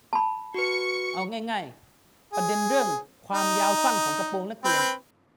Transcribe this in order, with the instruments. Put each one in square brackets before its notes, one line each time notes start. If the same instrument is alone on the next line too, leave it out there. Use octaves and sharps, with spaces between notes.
[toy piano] A5 B5
[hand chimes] F#4 B4 [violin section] C#6 C#7
[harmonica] G#4
D#4
C4 B4 G5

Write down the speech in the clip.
เอาง่ายๆ ประเด็นเรื่องความยาวสั้นของกระโปรงนักเรียน